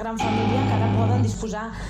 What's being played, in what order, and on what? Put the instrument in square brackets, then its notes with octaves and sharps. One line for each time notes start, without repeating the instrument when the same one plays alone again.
[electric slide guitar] G#2 G3 C4 E4 G5 G#5